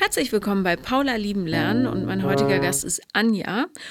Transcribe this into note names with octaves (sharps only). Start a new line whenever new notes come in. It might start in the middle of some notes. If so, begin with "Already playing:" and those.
A#2 D4 F4
C#3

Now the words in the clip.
Herzlich willkommen bei Paula Lieben Lernen und mein heutiger Gast ist Anja